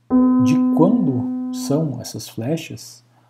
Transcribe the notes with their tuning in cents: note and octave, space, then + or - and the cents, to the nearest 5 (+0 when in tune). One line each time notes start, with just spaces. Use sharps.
B3 +45